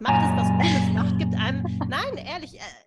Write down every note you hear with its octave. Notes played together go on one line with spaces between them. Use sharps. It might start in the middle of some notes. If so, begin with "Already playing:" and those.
F#2 A#2 G#5 A#5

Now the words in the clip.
Macht ist was Gutes, Macht gibt einem, nein, ehrlich, äh,